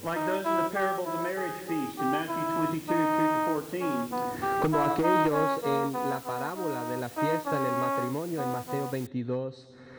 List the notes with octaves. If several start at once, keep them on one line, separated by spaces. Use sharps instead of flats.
D#4
E4
G4
E4
G#4
G#4
G4
E4
D#4
C#4
B3
G4
E4
D#4
C#4
A#3
B3
B3
D#4
D#4
C#4
B3
B3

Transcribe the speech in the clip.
Like those in the parable of the marriage feast in Matthew 22 2 to 14. Como aquellos en la parábola de la fiesta del matrimonio en Mateo 22,